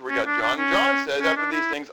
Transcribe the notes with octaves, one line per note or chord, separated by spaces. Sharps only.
C#4
D4
D4
C#4
C#4
D4
E4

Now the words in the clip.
where we got John. John says, after these things,